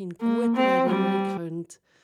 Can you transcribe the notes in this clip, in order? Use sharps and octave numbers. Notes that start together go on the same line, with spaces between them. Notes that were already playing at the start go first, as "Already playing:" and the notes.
A#3
C4
G3